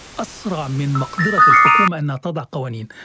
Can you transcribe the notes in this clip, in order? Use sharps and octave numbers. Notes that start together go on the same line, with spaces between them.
E6
E6 A6 A#6
D#6 F#6 A6
D6 E6 F6 A#6 C7 C#7
A#5 D7 D#7 F7